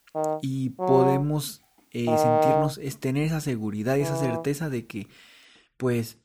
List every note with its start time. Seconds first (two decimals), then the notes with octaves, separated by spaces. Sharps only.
0.15 D#3
0.79 F#3
2.08 D#3
4.00 E3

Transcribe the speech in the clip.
y podemos eh, sentirnos, es tener esa seguridad y esa certeza de que pues